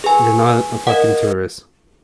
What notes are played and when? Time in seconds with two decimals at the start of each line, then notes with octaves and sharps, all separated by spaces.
0.04 G#4 B4 G#5
0.87 A#4 D#5 F5 F#5